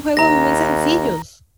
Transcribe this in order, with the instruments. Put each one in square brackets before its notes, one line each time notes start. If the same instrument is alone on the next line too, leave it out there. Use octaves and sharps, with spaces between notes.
[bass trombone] D#2 [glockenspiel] A#5 A#6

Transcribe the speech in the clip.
juegos muy sencillos,